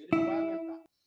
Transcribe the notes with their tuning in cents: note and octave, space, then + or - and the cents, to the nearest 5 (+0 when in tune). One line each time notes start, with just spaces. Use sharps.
E4 -5